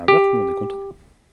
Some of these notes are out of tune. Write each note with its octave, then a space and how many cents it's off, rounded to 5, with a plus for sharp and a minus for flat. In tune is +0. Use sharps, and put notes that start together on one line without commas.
G4 +10